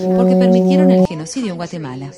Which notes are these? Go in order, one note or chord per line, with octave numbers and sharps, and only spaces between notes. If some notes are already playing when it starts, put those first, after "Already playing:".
Already playing: F#3
F#3